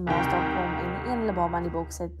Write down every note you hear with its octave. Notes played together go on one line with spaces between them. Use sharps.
C2 D#3 G5